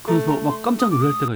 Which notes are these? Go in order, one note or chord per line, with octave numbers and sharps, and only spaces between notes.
A3 A#5
A#5
C6
D#6
D6
D#6